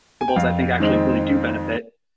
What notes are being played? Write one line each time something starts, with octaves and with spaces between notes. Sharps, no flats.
G#5
G5
F2 F5
D#3 G#3 C4 D#4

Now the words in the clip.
the Bulls, I think, actually really do benefit